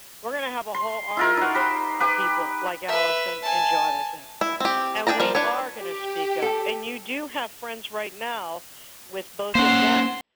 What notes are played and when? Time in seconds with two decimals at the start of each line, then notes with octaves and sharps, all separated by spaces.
0.75 C6
1.17 E4 F4 A#4
1.37 D#4 F#4
1.55 G4 C5 B5
2.00 G4 B4
2.88 B4 E5
3.43 G#5 A5
4.41 E4
4.60 C4 G4
5.07 D4 G#4 G5 A5 A#5
5.20 F3 G3 A#4
5.35 D4 B4 C#5
5.79 G4
6.42 A4
9.55 A#3 C#4 C5 F#5 C6